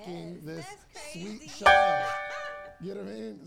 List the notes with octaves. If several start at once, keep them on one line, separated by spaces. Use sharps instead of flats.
D5 F#5 G5 D6 G6 G#6